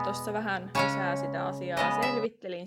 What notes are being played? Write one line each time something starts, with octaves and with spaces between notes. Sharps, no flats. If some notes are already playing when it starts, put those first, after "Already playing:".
Already playing: B2 G#3 B3
C#3 G#3 C#4 C#5
C#3 G#3 B3 D#5
E5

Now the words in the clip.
tuossa vähän lisää sitä asiaa selvittelin